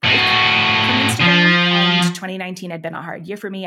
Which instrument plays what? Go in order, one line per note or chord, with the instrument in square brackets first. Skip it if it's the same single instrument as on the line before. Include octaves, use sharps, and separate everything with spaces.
[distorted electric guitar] A2 F#4
F3